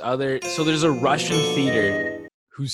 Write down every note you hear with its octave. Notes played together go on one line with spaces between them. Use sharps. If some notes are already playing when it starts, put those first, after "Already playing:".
F4 C5
B2 F3 A#3
D3 A4 C#6
E2 G2 D#5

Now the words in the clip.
other. So there's a Russian theater who's